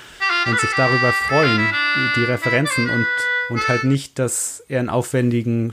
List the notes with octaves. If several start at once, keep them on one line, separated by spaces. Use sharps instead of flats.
G4
F4
G4
B4
A4
G4
G4
A4
F4
E4
D4
E4
D5
C5
B4
A4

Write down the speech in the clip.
Und sich darüber freuen, die, die Referenzen und und halt nicht, dass er einen aufwendigen